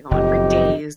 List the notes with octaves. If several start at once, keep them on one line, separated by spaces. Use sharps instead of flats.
F#1 B1 F2 G4 D#5